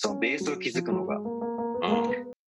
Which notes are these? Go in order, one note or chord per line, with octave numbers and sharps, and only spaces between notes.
C#4
F#3
F3
F#3
G#3
A#3
A#3
A#3
B3
G#3
A#3
B3